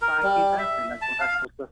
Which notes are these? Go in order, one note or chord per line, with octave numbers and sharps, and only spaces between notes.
A#4
G3
E5
A5
F5